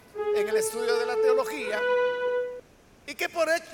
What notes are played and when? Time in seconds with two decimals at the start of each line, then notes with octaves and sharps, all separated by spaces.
0.17 G#4
0.53 A4
1.63 B4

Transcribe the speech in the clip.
en el estudio de la teología y que por,